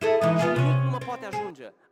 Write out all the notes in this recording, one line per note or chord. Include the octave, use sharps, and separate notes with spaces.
E4 G#4 A4
E3 G#3 D#4
B3 F4 G#4
C3 C#4
C4
G#4